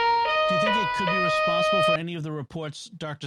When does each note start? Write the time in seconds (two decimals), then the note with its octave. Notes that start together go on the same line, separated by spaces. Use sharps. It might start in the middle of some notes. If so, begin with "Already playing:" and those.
Already playing: A#4
0.27 D#5
0.67 B4
1.08 D#5